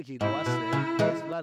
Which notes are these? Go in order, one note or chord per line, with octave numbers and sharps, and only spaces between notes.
G#2 E4
B2
C#3
E3 G#3